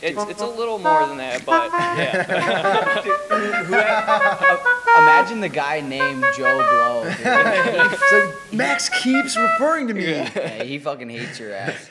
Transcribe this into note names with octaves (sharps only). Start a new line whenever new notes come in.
G#3
G#3
D#4
E4
F4
F4
G4
A4
C#5
D5
D#5
F5
F#5
F5
E5
D5
C#5
C#5
B4
A#4
C5
C#5
C#5
D#5
D5
C#5
C5
B4
C#5
F5
F#5
F5
E5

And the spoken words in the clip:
It's it's a little more than that, but yeah. Who had, uh, imagine the guy named Joe Blow. It's like Max keeps referring to me Yeah, he fucking hates your ass.